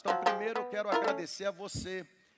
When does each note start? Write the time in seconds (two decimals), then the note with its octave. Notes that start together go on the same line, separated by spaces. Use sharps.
0.08 F3 F#3
0.26 F3 G#3 G4
0.56 B3
0.92 E4 F4 A#4
1.04 A3 C#4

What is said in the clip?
Então, primeiro eu quero agradecer a você